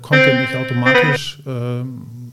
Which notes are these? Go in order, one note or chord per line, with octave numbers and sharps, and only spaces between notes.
C4
C4
B3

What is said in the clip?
Content nicht automatisch äh,